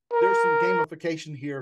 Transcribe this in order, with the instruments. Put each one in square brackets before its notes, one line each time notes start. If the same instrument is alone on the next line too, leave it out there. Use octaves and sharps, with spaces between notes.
[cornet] A#4